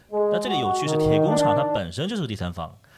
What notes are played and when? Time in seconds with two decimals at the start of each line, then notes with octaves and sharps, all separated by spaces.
0.12 G#3
0.47 F#4
0.84 D#3
1.27 D4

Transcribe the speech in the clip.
那这里有趣是铁工厂它本身就是个第三方，